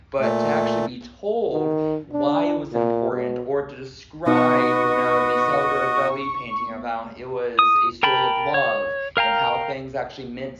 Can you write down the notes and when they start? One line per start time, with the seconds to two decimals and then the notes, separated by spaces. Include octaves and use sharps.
0.20 A#2 A3
1.52 D#3
2.13 D4
2.73 A#2
3.12 B2
4.26 B2 B3 D#4 F#4 B4 D#5 C#6
7.59 D#6
8.03 A#4 G5 A5 B5
8.54 C#5
9.17 A#4 F5 G5 A#5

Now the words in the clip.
But to actually be told why it was important or to describe, you know, the Salvador Dali painting about it was a story of love and how things actually meant